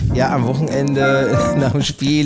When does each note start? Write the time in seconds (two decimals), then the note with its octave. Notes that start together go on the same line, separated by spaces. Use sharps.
0.10 F#2 C#3 F3 A#3 D#4
0.41 D#3 G#3 B3
0.71 G#3 C4 D#4
1.01 G3 C4 D#4 F5
1.32 F2 D3 F3 A#3 D5